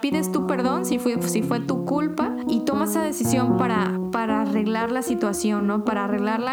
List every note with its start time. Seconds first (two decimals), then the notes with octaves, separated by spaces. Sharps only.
0.12 F#3
0.38 F#3
0.63 B3
0.90 B3
1.16 F3
1.42 C#3
1.68 F3
1.94 D#4
2.20 B3
2.47 D#4
2.72 G#3
2.98 F4
3.24 A#2
3.50 F#3
3.76 F#3
4.02 F#4
4.28 C#4
4.55 F#3
4.81 A#4
5.07 F4
5.33 F4
5.59 G#3
5.85 B3
6.11 B3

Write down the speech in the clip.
pides tu perdón si fue, si fue tu culpa y tomas esa decisión para, para arreglar la situación, ¿no? Para arreglar la